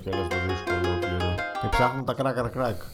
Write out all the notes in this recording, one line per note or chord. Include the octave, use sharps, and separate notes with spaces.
F4 G#4
F#4 C5 F5
F#4 G#4
F4 C5 F5
G#4
C5 F5
D#4 G#4
C5 F5
G4
A#4 C#5 F5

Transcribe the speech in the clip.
κιόλας το δίσκο ολόκληρο. Και ψάχνω τα κράκ κράκ κράκ.